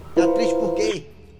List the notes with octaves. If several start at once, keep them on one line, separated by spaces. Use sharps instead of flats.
E4 F4 B4 C5